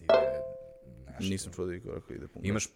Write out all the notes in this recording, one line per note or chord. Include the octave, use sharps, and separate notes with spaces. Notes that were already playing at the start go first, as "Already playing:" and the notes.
C5 E5